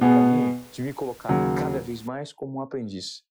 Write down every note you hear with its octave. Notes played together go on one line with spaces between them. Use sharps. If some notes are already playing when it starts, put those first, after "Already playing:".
B2 B3 G#4
D#2 C#3 F#3